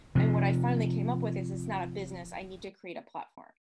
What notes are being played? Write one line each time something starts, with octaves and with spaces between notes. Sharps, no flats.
C3 F3